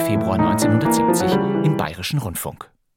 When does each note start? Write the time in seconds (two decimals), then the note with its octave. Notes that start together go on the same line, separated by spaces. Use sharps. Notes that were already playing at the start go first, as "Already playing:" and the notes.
Already playing: E3 E4
0.15 A2
0.39 A2 D#4
0.62 E3 D4
0.85 E3 A#3
0.97 A#3
1.08 E3 F3
1.20 F#3
1.32 C#3 G3
1.55 E3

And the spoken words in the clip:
Februar 1970 im Bayerischen Rundfunk.